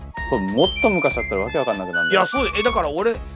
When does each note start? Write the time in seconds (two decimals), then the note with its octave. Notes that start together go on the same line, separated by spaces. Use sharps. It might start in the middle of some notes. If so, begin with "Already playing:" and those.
0.14 A#5
0.58 G7
0.76 D7
1.18 C7
1.46 A5
1.93 F#6
2.32 D6
2.53 C#6